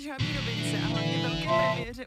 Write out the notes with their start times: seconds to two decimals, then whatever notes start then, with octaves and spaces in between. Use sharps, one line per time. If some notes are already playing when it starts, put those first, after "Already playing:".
0.20 A#2 D#3 F#3 A4 C5
0.57 D3 E3 D4 F#4
0.94 B4 E5
1.47 A#2 C#3 F3 C4 E5 A5 C6